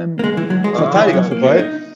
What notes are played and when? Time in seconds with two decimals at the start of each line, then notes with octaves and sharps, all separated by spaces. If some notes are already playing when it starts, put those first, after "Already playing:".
0.19 A#3
0.24 G#3
0.37 E3
0.50 F#3
0.64 G#3
0.78 E3
0.96 E3
1.08 E3
1.13 F#3
1.31 A#3
1.59 D#4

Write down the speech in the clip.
dem Verteidiger ah, okay. vorbei.